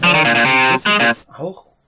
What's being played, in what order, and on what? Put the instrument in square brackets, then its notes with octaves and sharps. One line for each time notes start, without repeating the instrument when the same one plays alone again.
[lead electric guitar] F3
D#3
A#2
A#2
C3
G#3
A#2